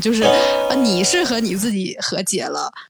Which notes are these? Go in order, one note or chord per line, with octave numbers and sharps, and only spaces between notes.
B3 C#4 D#4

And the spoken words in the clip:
就是啊，你是和你自己和解了，